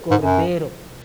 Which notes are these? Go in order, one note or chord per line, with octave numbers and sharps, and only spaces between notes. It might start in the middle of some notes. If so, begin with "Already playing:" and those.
G#2
F#2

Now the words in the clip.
Cordero.